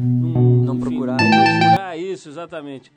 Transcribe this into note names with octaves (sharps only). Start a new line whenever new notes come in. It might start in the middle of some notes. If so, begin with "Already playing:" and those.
Already playing: B2
B2
A2 E3 A5
G5
A5
G5